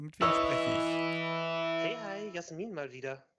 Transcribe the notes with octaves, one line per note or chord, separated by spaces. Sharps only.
E3 E4 B4 C#5 D#5 E6